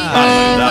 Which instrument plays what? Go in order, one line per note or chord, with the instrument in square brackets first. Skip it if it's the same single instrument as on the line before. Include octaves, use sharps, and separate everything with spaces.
[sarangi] B3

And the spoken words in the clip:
barbaridade.